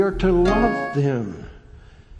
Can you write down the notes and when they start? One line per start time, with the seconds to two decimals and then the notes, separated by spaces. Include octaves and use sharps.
0.13 E1
0.45 E2 C#3 C#5 D#5 F5